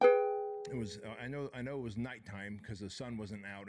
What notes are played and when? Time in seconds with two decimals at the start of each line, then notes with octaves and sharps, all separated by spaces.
0.01 G#4 B4 G5